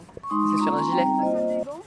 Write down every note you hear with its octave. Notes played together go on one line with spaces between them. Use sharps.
C#6
G#3 D#4 C6 D#6
A#3 C#4 F4 A#5 C#6
G#5 C6
G3 C4 D#4 G5 A#5
A#3 F4 C5 D#5